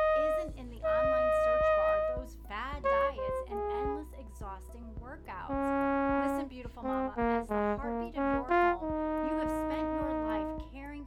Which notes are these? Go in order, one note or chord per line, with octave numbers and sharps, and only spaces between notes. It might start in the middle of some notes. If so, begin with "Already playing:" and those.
Already playing: D#5
D#5
C#5
C5
G#4
C#4
C4
A#3
G#3
A#3
C#4
F4
D#4